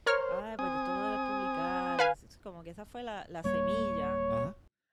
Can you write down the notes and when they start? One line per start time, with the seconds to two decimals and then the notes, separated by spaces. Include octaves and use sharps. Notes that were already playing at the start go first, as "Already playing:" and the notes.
0.06 A#4 C5 C#5 F6
0.59 C4 G#5 D#6
1.99 B4 F5 G#5
3.44 D1 G3 A#3 C#5